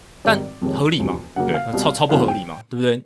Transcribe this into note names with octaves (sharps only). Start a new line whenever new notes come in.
G#1 G#2 D#3 G3 D5
F2 C3 D#3 G#3 C#4
E1 D2 C3 F3
F#2 C#3 F#3 A#3 F#5
F5
C2 B2 G3
F2 D3 F#3 B3 E4 F5
G5